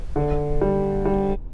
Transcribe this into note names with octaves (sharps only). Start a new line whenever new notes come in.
D3
G3
G3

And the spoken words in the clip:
of stuff. and